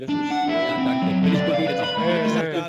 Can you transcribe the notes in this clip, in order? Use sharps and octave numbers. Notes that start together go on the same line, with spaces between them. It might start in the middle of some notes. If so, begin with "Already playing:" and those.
D4
F#5
E4
C4
F#3
D3
D5
F5
B4
B5
A3
F4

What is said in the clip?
Das ist. Äh, ja, danke. Bin ich bei, genau. Sich, äh, ich sag,